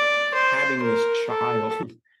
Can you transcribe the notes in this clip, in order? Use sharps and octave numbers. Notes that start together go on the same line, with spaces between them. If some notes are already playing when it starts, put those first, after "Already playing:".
Already playing: D5
C5
A#4
A4